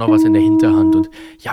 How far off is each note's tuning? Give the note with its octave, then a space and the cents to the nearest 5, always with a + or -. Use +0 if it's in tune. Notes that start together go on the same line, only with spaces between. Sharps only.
D#4 +45